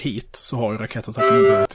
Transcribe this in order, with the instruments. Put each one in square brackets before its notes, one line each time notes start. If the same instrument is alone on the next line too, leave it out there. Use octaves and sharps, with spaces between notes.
[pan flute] G4 [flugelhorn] E5